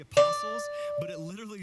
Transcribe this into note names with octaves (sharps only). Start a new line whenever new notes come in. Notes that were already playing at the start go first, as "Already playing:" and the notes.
D5